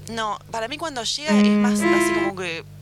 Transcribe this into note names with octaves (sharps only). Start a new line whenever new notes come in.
G#3
E4 F4